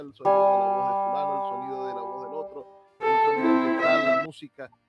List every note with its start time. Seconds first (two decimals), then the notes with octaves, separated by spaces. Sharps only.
0.25 G3 G#5
3.02 A4
3.37 C4 E4
3.82 E5